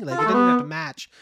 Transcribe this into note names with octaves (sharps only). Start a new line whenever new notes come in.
F4
A4
A3
B3